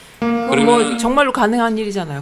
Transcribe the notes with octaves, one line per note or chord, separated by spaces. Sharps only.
A#3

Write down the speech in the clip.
그건 뭐 정말로 가능한 일이잖아요.